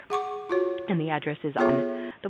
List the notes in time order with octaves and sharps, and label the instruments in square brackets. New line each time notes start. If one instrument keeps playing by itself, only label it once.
[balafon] G#4 F#5 C#6 D6
F4 F#4 C#5
B3 F4 G#4 A4 C#5 E5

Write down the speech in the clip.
and the address is on the